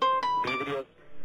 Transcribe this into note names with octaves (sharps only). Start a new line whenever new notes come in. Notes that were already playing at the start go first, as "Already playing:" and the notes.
C5
B5
D6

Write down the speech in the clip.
vidrios,